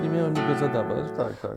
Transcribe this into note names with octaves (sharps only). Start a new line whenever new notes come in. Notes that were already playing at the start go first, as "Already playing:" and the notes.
Already playing: A2 F#3 A3 B4
A2 F#3 A3